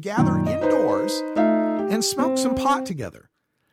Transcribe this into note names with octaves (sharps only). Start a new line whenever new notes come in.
F#2 A#2 D#3
D#5
D#4 B4 C5 D#5
A3 D#4 F4 E5 F5
G4
C4